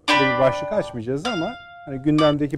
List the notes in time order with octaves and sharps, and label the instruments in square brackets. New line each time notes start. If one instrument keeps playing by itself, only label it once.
[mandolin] D4 D5 G5 B5
F5
D5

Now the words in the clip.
öyle bir başlık açmayacağız ama hani gündemdeki